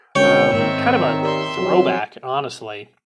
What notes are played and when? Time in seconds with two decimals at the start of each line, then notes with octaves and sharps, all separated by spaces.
0.16 G#1 D3 G#3 C#4 C#5 G5
0.53 G#2 D#3 C4 E5
1.22 G4 A#4 D5 E5 C6
1.56 F2 D#3 F#3